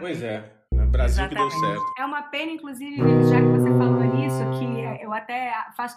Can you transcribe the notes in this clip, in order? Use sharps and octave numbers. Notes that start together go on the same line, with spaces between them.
B1
C6
B2 D#3
C3